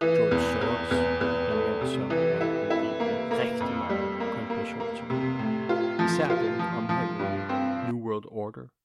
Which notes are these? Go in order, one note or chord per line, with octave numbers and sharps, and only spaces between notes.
E3
E2
E2
E2
E2
A3
C3
E3
E4
E4
A#3
A#3
F2
G3
A#3
A#3
A#3
C3
A2
F4
F3
F4
F3
F3
G2
C4